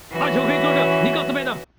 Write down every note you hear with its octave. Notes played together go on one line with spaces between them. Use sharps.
E3 C#4 F#4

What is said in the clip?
阿球可以作证，你告诉 Madam，